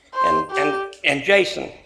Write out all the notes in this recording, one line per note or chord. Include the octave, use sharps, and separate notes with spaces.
C5
G4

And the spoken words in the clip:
and, and, and Jason.